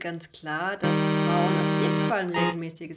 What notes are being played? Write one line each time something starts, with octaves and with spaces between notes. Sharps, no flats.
D#3 G3
F3 G#4 A#5